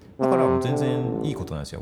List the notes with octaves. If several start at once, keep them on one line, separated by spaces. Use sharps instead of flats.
C3
D3
A1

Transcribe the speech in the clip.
だからもう全然いいことなんですよ。